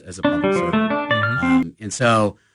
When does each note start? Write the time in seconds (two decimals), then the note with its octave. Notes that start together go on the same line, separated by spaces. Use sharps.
0.25 D4
0.44 G3
0.56 F3
0.73 A3
0.90 D4
1.11 D5
1.23 F6
1.42 C4